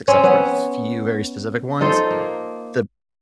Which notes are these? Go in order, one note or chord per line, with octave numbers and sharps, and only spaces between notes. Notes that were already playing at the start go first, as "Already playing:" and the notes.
C4 C#4 C#5
B3 C#4
D#4 F4 A4 C5
A#3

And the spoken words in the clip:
except for a few very specific ones, the